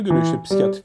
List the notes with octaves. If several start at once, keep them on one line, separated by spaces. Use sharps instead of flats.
E3
G3